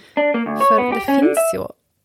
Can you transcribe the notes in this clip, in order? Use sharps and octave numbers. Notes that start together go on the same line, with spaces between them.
D4
A#3
D2
C#5
B3
G4
C#4
D3
E5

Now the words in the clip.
For det fins jo